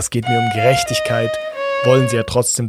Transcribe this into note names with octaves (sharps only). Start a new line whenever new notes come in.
F#5
F5
D#5
C#5